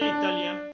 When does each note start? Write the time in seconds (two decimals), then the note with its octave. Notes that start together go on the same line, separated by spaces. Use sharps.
0.01 D4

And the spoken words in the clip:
Italia,